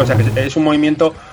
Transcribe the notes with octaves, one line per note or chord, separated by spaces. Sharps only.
B2
A2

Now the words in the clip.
O sea que es un movimiento